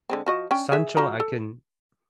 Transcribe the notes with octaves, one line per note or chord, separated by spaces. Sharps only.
D3 G#3 C4
F3 F#4 D#5
C#4 D4 G5
G#4 E5
F3 F#4 A#5
A4